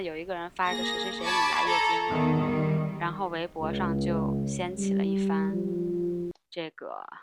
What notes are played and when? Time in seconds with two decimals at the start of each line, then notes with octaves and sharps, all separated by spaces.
0.68 A#3 G#4 A#6
1.22 A5 B5 C#6 D6 G#6 B6
1.66 A4 A#5
2.08 E2 D#3
2.38 D#3 G3
3.60 C#2
4.78 G3
5.53 F3